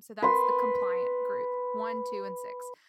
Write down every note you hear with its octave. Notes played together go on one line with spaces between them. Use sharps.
B4 C6